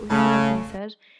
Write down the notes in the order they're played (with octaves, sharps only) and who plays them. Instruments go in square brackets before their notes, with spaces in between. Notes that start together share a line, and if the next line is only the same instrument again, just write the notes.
[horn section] C#3 [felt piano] A3